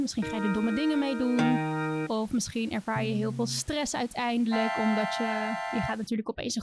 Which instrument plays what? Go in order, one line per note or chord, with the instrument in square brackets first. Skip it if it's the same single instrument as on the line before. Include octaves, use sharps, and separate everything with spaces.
[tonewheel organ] D#4 A#4
[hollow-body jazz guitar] D#3
[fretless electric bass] C3 A#3
[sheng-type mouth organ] E5 F5 G5 A5 C6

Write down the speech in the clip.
Misschien ga je er domme dingen mee doen. Of misschien ervaar je heel veel stress uiteindelijk, omdat je, je gaat natuurlijk opeens een